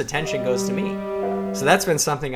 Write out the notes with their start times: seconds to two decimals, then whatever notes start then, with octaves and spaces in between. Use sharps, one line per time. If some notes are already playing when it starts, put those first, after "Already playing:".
0.16 G3 D#5
1.22 B4 E5 F5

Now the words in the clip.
attention goes to me. So that's been something